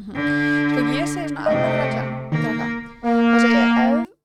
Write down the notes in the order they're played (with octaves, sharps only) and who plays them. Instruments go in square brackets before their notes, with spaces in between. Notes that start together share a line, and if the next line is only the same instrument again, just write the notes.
[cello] D3
[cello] C3 A3 [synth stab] D#5
[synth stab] D#3 [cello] A#3
[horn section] A#3